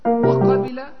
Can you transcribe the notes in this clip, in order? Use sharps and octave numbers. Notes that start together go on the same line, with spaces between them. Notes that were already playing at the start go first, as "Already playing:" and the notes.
A#3 F5
C3 A#4
G3 G4